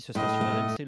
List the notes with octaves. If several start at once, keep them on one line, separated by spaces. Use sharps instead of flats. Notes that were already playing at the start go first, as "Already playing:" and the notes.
A2 D#5
A3